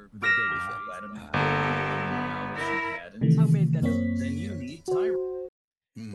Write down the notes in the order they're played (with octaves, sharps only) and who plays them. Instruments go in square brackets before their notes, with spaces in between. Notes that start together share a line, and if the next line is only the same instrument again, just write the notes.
[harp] D6 F6 A#6 B6 E7
[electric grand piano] G1 [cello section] A#3 G4 A4
[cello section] B3
E4 A#4
[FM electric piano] C3 D#3 E3 A3
F#2 A#3 C4 C#5 B6
F#4 C5